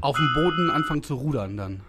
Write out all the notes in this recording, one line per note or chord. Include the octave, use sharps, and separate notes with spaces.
D#6 E6 F#6 C7 D#7 F#7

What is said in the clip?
Auf dem Boden anfangen zu rudern dann.